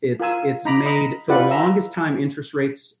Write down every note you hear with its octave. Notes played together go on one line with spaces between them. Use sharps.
F4 A#4 G#5 E6
D#4 A#5 B5 D6
D#5 A#5 B5
E4 F4 G4 B4 D5 F#5
E5 A#5 E6